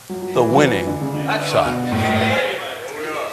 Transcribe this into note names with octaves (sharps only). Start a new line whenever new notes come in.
F#3
F#3
E3
E3
F#3
E3
D3
C#3
D3
B2
A2
A2